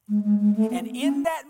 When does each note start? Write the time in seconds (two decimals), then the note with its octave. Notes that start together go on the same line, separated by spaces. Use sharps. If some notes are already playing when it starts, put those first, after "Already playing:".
0.09 G#3
0.24 G#3
0.40 G#3
0.56 A3
0.70 B3
1.02 C#4